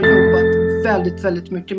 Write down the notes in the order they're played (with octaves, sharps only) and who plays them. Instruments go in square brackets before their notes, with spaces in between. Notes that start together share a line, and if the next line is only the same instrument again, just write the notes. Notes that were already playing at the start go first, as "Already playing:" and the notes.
[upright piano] F1 A4 A6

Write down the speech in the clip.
jobbat väldigt, väldigt mycket